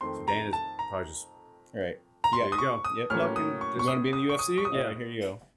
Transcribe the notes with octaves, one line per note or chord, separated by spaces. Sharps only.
F2 D#3 A3 C4 C6
A#5
A5
A#5
A#5
C6
D#6
C#6
D#6
A2 F#3 A#3 C#4 F6
D#6
C#6
C#6
D#6
D#6
C#6
D#6
C#6
D#6